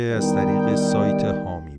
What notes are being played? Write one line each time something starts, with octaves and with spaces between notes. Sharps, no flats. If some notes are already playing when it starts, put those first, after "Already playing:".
E2 D#3 G3 G5